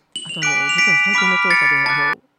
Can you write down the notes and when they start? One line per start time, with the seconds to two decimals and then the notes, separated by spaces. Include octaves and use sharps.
0.16 F#7
0.29 F7
0.42 G#5 D6 F#6 B6 D7
0.69 F7
0.78 B6 D7
1.14 B5 D6 F6 B6 D7
1.51 A6 C#7
1.86 A5 D6 F#6 A6